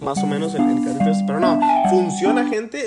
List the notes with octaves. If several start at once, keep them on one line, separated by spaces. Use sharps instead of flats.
G3 F#5
B3 D4 F5
G3 F5
B3 D4 E5
A5
G#5
G5
G3 F#5
B3 D4 G5